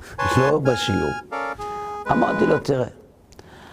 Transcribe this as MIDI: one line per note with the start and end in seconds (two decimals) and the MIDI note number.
0.19 0.49 71
0.19 0.49 73
0.19 0.49 80
0.19 0.49 81
0.19 0.49 84
0.65 1.19 80
0.65 1.19 89
1.32 1.52 61
1.32 1.52 69
1.32 1.52 70
1.32 1.52 74
1.32 1.52 77
1.59 2.02 68
2.06 2.58 56
2.06 2.58 71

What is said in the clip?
לא בשיעור. אמרתי לו, תראה,